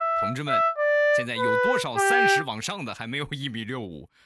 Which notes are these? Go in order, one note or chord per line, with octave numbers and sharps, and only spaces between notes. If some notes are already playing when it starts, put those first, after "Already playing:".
Already playing: E5
E5
D5
B4
G4